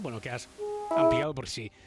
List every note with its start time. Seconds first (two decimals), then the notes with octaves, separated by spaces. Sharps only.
0.60 G#4
0.91 E4